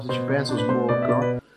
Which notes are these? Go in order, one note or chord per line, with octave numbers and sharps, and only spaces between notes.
B2 C5
B2
D4
B4
A3 C5
B2 D5
E5
B2 D5
B4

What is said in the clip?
se ci penso sbocco.